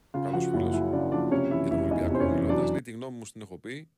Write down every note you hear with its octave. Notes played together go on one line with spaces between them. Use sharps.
C#3 F4 F5
F3 F#4 F#5
F#1 E4 E5
F#2 E4 E5
C#3 D4 D5
F3 D4 D5
C3 C#4 C#5
E3 E4 E5
F1 E4 E5
E2 D#4 D#5
C3 C5
C#4 C#5
E3
F#3 D4 D5